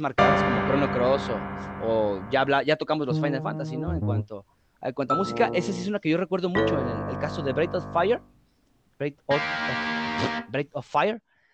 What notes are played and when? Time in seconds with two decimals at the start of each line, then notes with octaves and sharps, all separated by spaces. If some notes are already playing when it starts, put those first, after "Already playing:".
0.18 G1 C#2 G3 D5 F5 D6
3.10 D#3
3.87 E2
4.01 G#2
5.10 D2 A#2 E6
6.55 G1 E4 A4 C#5
9.31 A#3 G4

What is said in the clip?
marcadas, como Chrono Cross o, o ya, habla- ya tocamos los Final Fantasy, ¿no? En cuanto, en cuanto a música, ese sí es una que yo recuerdo mucho en el, el caso de Breath of Fire, Breath of, of- Breath of Fire.